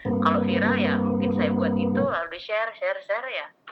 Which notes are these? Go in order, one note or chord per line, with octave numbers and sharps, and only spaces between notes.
G2 C3 A#3 B3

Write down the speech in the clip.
kalau viral ya mungkin saya buat itu lalu di share, share, share ya